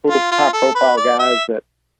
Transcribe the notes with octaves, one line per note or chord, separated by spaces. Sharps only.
F4
F4
A4
B4
D5
E5